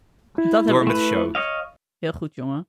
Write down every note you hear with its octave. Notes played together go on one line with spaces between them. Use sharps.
E4
A3 B4
C#5 D#5 F5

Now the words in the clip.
Dat heb Door ik met de show. Heel goed, jongen.